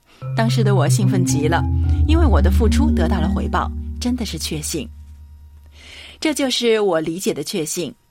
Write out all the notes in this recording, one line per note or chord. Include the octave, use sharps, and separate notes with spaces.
C3
C3
B2
C4
E2
E2
D2
D2
G3
A#3
F#4
G3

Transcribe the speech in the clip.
当时的我兴奋极了，因为我的付出得到了回报，真的是确信。这就是我理解的确信，